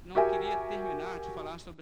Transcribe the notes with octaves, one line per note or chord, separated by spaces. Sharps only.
F#4 G4 A#4 E5 G#5